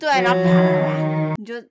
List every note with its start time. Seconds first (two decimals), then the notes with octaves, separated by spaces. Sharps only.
0.15 F3 F#3
0.51 D#3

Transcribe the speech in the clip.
对，然后啪啪啪，你就